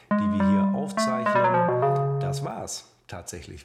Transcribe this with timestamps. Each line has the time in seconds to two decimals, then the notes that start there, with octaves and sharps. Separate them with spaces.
0.11 G#3
0.40 G3
0.97 A3
1.26 G#3
1.35 G3
1.44 F#3
1.54 F3
1.69 B2
1.82 C#3